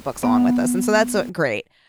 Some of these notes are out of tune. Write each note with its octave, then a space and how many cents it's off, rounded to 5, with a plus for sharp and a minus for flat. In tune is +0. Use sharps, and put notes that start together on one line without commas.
B3 -10